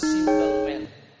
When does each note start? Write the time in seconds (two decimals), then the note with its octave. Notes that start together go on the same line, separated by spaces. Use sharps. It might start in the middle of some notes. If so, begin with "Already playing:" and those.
0.03 D#4
0.27 G#4 C#5 G5
0.51 D#4